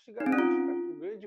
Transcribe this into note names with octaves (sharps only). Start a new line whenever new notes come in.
D#4
C4
C#4
F4